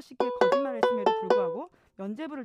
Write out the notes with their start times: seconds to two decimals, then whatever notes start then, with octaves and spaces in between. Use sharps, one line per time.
0.20 B4
0.41 B4
0.52 C#5
0.83 B4
1.06 A4
1.30 B4